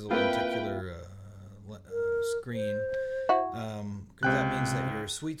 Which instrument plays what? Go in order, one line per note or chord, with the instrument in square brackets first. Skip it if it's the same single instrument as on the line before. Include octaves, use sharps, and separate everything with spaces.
[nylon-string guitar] A#3 C4 [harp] E4 F4 [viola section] B4 G5
[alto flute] A#4
C5
[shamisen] E4 F#4
[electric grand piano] C#2 G5 F#6 [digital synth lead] C3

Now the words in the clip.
a lenticular uh, uh, screen because that means that your sweet